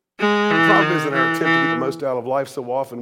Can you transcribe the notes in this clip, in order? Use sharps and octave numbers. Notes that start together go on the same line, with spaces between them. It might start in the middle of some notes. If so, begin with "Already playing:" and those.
G#3
E3
D#3
E3
E3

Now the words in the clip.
The problem is in our attempt to get the most out of life, so often